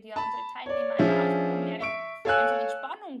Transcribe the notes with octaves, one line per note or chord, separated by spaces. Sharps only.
A5 B5
C#5 D5
F3 C#4 D4 F4 G#4 E5
E5 C#6 D7
A4 C#5 F5 G#5 E6 F#6